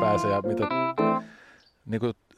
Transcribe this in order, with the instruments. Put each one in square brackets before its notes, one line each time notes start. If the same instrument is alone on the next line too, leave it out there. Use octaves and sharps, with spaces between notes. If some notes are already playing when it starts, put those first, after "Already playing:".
Already playing: [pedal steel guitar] F4
[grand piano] E3
A#3 F4 C5
[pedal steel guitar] D4
[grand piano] C3 [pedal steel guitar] E4
[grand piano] E3 A3 D4 A4 [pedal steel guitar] C4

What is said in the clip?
pääsee ja mitä niin kuin